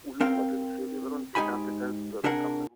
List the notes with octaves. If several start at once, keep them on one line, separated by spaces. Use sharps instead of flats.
C4 A#4 F5 G5
G#2 D#4 G4 G#5 B5
C3 D4 G#4 A#4 F#5